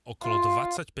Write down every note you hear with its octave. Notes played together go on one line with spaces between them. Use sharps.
F4